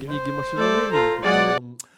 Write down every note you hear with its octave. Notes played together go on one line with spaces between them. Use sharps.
C5
A3 A4 D5
F4 A4 A#5
F#3 G#3 D5 F#5